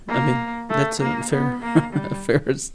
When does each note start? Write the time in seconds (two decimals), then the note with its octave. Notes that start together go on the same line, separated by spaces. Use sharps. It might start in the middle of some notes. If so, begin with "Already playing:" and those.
0.08 A#3
0.70 A3
1.00 A#3
1.31 B3
1.62 A#3
1.93 G3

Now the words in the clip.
I mean, that's a fair, a fair